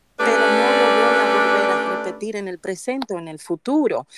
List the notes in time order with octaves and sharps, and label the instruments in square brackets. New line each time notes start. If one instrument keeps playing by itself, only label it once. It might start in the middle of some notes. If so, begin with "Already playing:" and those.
[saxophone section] A3 C#4 D4 G4 B4 D5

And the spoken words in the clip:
pero no lo voy a volver a repetir en el presente o en el futuro.